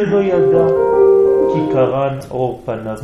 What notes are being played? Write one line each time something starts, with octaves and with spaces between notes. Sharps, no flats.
F4
G4
C5
A#4
G4
C5
D#4
F4
G4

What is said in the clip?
ki karan or panav.